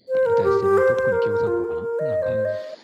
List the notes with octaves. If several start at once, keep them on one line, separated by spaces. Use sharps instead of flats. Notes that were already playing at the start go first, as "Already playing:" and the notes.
C5
A#4
G4
G4
C5
C5
A#4
A#4
F4
A#4
A#4
D#5
C5
D#5